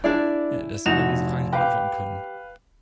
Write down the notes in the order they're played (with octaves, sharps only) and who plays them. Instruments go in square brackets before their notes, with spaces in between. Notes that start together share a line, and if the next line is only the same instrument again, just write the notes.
[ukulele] D4 G#4 D5 [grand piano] E4
[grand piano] F1 E7 F7 [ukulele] D#4 E4 F#4
[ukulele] G4 [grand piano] B4 F5